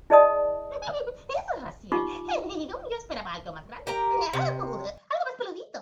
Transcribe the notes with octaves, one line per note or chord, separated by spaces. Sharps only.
E4 G#4 D5 D#5 A5 D#6
D#4 F4 G4 C#6 D6
G4 A#4 A#5
C3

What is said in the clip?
Eso es Raciel. Yo esperaba algo más grande. Algo más peludito.